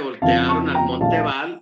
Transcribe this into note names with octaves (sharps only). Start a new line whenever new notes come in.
F2 C#3 F3 F5 A5
A5 C#6
G5 A#5
A#1 A#2 A3 C#4 F5 A5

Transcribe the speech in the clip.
voltearon al monte Baal